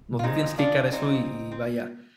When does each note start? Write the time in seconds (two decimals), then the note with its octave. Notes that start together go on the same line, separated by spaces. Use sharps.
0.19 F4
0.23 A#2 F3 G#3 C4 D#4
0.58 D4 F4
0.92 C4 D#4
1.51 C4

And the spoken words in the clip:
No tienes que dedicar eso y, vaya.